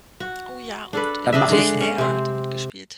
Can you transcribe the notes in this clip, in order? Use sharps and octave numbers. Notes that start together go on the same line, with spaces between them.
F#4
D4 A4 B4
D4 D#5 E5
D3 G#3
C#4
C3 C4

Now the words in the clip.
Oh ja, und Dann mach Jane ich- Eyre hat er mitgespielt.